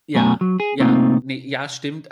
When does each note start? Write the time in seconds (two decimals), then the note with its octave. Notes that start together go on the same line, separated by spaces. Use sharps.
0.15 F#2 B2 A3 G#5 A#5
0.41 F#3
0.60 G#4
0.80 C3 A3 A#3 C4 D#4 F4